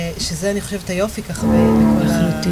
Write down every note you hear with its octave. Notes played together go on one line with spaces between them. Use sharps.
D2 A2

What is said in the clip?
שזה, אני חושבת, היופי ככה ב, בכל, ה.